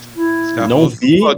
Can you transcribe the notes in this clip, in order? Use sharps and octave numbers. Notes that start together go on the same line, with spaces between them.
E4